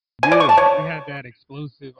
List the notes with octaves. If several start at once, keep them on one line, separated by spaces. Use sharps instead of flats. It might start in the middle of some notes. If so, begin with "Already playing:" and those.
G#5
D5
C#6
A5
C#5